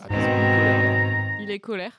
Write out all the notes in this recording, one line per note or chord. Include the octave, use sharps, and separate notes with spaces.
G#2 B2 D#3 G#3 C4 A#5